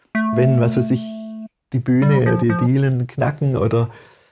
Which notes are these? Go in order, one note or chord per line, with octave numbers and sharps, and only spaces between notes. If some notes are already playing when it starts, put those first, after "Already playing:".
A3
G3
F3
F3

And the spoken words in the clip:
wenn, was weiß ich, die Bühne, die Dielen knacken oder